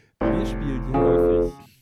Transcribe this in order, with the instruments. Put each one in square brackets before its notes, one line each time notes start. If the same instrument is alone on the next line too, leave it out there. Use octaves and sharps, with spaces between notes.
[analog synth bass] F1 [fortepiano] C2 A2
[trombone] F2 [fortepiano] C#3